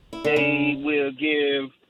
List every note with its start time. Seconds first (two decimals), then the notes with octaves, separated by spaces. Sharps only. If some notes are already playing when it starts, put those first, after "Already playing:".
0.13 E4
0.24 D3
0.36 C#3